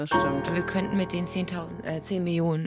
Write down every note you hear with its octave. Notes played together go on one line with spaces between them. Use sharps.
D#1 F4 C#5 A#5 C#6 G6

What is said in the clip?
das stimmt. aber wir könnten mit den 10.000, äh, 10 Millionen